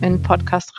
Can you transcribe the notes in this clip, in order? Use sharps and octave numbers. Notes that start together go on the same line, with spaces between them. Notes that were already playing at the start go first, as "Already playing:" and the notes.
Already playing: C3
F2 D#3
F3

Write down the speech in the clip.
in Podcast